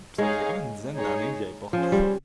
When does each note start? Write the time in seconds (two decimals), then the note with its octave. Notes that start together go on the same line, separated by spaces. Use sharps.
0.18 G#3 D#4 G#4 C#5 F5
0.95 D#4 G#4 C#5
1.73 F3 C#4 G#4 C5
1.92 G3